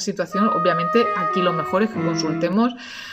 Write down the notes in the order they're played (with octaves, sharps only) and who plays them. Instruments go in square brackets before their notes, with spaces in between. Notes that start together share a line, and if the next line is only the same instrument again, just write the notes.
[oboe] D#5
[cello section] G#4
F#4
E3 G#3 F4